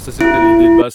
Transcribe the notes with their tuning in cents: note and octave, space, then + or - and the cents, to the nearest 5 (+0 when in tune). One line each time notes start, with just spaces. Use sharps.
E4 +30